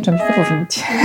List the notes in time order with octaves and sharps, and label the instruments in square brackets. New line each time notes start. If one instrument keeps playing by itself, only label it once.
[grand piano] E5
[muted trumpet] G#4 [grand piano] D#5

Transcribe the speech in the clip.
czymś wyróżnić.